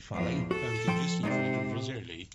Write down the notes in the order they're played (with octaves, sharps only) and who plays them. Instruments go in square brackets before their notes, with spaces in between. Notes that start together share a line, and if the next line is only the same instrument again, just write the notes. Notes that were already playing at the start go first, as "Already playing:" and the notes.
[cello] E2 F3
[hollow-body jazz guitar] F#4 [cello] A4
[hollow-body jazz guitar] F3 G5 C6
[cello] C3 [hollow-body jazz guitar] G#3 D#4 D5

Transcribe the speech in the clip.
fala aí. Eu entendi sim, em frente ao Joserley.